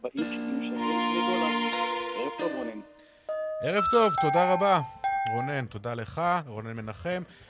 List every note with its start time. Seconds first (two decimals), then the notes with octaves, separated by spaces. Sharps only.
0.18 A#3 D4
0.76 F4 A#4 C6
1.73 B4 A#5
2.39 D#4 D5
3.29 D#5
3.78 E6
4.18 G5
4.36 A5
5.04 G5